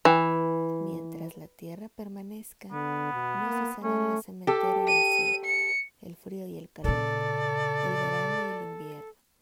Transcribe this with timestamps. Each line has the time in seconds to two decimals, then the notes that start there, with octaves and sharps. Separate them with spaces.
0.05 E3
2.72 D3 B3
3.13 B2
3.46 A#3
3.83 A3 C#4
4.47 G4 A4
4.87 D#7
5.44 C#7
6.84 A#2 C#3 A4 D5